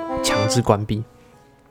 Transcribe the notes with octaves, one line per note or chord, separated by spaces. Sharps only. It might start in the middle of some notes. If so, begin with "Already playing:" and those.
Already playing: E4
C4
D4 D6